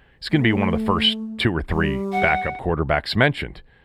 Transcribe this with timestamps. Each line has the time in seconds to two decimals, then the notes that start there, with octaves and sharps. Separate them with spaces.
0.31 A3
1.72 G3
2.12 F#5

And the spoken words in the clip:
he's going to be one of the first two or three backup quarterbacks mentioned.